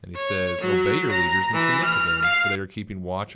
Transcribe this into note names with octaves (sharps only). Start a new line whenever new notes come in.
C#5
F#3
A#5
E3
F6
F5